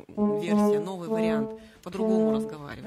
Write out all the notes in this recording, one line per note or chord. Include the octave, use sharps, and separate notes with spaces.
G#3
G#3
A3
A3